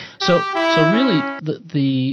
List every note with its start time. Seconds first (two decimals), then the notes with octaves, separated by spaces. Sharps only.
0.21 G4
0.55 E4
0.93 C#4